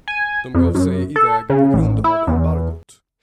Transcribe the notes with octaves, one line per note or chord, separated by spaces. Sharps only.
G#5
F2
F#2
A4
C#3
A1
E4
E2